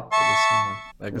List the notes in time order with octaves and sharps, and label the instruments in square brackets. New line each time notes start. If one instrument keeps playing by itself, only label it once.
[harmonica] E5 A5 C#6